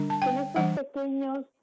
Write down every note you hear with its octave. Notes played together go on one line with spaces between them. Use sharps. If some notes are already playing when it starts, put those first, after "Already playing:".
Already playing: D3 G3 D4
A5
G5
E3 G3 D4 F#5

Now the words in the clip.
con estos pequeños